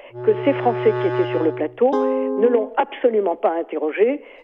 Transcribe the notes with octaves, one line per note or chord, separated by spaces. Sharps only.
B2
C4 G#4 C5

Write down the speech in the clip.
que ces Français qui étaient sur le plateau ne l'ont absolument pas interrogé